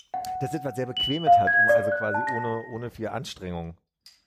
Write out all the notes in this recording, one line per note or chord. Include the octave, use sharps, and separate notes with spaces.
F#5
F#7
F5
G#6
D5
F#6
A5
A#6